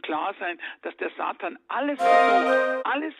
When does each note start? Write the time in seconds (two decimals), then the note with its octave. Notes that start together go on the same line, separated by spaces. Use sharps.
1.99 C4 A#4 D#5 F5
2.47 C5